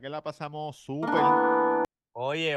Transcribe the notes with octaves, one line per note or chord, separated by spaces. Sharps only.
E3 A#3 B3 D4